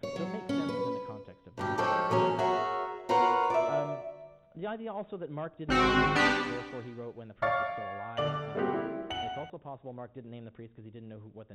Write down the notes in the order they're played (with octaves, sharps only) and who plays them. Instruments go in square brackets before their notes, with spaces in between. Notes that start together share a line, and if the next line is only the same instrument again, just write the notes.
[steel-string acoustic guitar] C#5
F#3
C#4
B4
D2 G2 G4
F3 G#3 G4 A4 C#5
E3 F#3 G#3 C#4
F#4 G#4 A#4 C#5 E5
F4 A#4 B4 C#5 F5 F#5
D5 E5
[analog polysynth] G#1 C4 F#4
B3 D4 G4
[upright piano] C#5 D5 F5 C#6 F6 A6
D3 D5 F#7
G3 A3 A#3 C4 F#4 G4
E4
F#5 F#7